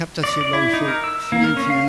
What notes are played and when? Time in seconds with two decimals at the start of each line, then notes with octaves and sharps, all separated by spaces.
0.24 D5
0.41 D5
0.53 E4
0.74 D#4
0.88 A#4
1.04 E6
1.32 A#3
1.44 A#4
1.57 C#4
1.70 F5